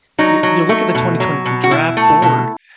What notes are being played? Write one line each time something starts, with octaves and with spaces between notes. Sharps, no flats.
F#3 D#4
F#3
A3
B2
F#3
B2
F#4
B2 E4
A3
B2